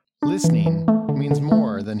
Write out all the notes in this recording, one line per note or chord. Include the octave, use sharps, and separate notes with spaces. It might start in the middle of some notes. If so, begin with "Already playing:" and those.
D4
E3
E3
A3
D3
D3
A3